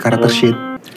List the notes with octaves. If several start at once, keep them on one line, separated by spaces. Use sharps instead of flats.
C4
A#2 A#3
A#3
C4